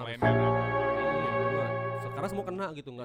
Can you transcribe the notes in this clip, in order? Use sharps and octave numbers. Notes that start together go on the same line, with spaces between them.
A#1 G4 C#5 E5 G#6